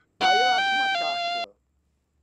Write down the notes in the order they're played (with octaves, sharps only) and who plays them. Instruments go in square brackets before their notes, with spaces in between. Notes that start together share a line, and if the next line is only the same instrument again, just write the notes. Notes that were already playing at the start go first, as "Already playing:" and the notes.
[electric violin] F#5
G5
F5